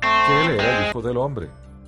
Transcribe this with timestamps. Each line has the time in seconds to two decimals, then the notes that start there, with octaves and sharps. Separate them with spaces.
0.04 A3 C4
0.60 G#3 C4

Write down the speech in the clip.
que Él era el Hijo del Hombre,